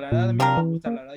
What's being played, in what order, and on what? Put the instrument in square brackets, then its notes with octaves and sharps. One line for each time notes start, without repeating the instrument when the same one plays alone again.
[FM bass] A#2
[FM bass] C3 [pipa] G3 D4 F4 A#4
[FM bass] E3
A#3